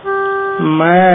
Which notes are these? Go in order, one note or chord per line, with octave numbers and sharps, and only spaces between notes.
G4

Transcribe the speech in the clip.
แม้